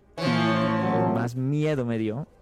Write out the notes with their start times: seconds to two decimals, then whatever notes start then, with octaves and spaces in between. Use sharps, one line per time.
0.18 E3 F3 C#5
0.82 C2 A#2 F#3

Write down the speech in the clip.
y más miedo me dio,